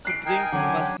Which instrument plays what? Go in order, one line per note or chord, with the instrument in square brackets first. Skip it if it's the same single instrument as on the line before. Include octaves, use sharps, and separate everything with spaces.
[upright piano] F#6 C7 D7
[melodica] D#4 A#4 [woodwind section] G5 G#5
[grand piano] D3 F#3 C#4 [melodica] D4 G4 [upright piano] F#5 A#5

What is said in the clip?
zu trinken, was